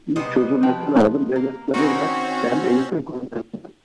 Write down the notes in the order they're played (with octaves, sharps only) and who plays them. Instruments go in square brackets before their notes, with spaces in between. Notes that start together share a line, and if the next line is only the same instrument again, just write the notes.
[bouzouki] C3 B3 D#5 [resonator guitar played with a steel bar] G3 C5
[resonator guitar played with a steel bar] F3 B4 G5
A#3
[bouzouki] A#3 D#4 [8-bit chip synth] C4 C#4 [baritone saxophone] F#4 [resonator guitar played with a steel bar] A#4 B4
[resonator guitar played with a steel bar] D#3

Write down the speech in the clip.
çözülmesi lazım. Devlet de burada kendi eğitim komitesini